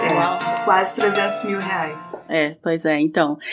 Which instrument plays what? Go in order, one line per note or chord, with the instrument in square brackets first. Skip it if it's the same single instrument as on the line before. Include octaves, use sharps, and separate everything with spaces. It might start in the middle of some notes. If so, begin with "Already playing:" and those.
Already playing: [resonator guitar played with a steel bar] C#3 F#3 A#3 D4 F4
A5
F5
D3 F3 A#3
D3 G3 B3 F5
E5
A#2 F3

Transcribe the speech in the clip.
É? é quase 300 mil reais. É, pois é, então.